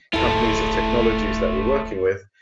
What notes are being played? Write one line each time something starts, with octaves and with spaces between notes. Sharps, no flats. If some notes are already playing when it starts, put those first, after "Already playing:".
D1 G#1 A3 E4 F4 A4